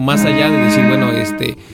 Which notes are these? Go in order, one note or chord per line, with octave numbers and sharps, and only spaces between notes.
G#3 D#4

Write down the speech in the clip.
Más allá de decir, bueno, este,